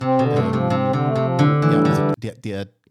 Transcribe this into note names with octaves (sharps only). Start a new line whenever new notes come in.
C3 C4
B2 D3
C3 A3
C3 F3
C3 C4
D3
C3
A3
C3
F3
A2 D3
A2
E3
G3
D3
E3